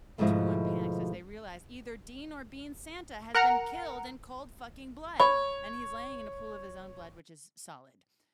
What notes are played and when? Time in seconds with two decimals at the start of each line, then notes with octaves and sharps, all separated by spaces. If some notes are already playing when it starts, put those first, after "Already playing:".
0.18 D2 G#2 B2 F3 E4 D#5
3.34 A#4 F#5 A#5 F6
5.20 C#5 B5